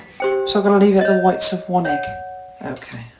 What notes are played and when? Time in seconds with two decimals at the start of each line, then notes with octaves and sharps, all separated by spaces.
0.20 G4 C5 G5
1.01 C#5 D#5
1.85 C#5 F#5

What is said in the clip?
So I'm going to leave out the whites of one egg. Okay.